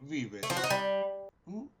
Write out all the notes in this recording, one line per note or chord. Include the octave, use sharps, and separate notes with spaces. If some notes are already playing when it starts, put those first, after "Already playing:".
A3
F3
F#4
D#4
G3